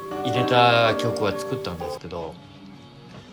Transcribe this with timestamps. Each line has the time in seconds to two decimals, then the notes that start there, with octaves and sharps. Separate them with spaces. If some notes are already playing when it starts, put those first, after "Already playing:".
Already playing: G4 D5
0.11 D4 F#4
0.25 F#4
0.35 C4 D#4 G4 D5 A5
0.83 A#3 D4 G4 D5 A5
1.32 G4 D5 A5
1.80 F#4 A4 C5 G5 A#5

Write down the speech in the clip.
れた曲は作ったんですけど、